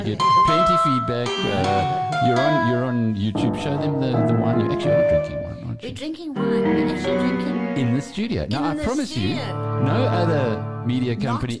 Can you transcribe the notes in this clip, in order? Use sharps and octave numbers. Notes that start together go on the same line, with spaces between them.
C6
E5
G4
F#4
F5
E4
A#1 G2
D#3
A1 A#2 E5
G#3 F4 G#4
G#1 D5
D#3 G3 A#3
E2 A#2 F#3 D#4
B2 F#3 B3 G4 C#5
A#3 B3 C#4
A2 D3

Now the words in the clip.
Okay, get good. plenty feedback. Oh, uh, you're on you're on YouTube. Show them the, the wine. You actually are drinking wine, aren't you? We're drinking wine. We're actually drinking. In the studio. Now, In I promise studio. you, no other media Not company